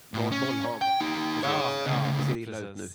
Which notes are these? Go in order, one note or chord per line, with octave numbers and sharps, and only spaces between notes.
A2
C#4
G5
D#4 G4
G#4 C#5
D2 C#3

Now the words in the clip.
Boll, bollhav, för sent. Ja, ja, det ser illa precis.